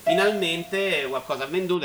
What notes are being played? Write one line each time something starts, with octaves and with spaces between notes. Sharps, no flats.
E5 F5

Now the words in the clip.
Finalmente qualcosa ha venduto.